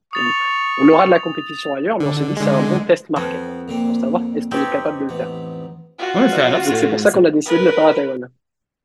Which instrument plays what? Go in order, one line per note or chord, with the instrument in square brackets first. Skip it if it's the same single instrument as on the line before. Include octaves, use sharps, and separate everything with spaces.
[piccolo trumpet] C#6 [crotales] D#6 A6 F7
[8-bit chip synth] D3
D3 G#3
[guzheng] F2 [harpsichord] B3 C4
[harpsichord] A#2 D3 C4
[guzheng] C4 D#4 G4 [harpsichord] B4 C#5 G#5
[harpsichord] A1 B3
[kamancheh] F4 F#4
A#4 B4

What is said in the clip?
On, on, aura de la compétition ailleurs, mais on s'est dit, c'est un bon test market, en fait, pour savoir est-ce qu'on est capable de le faire. Ouais, euh, alors, donc c'est pour ça qu'on a décidé de le faire à Taïwan.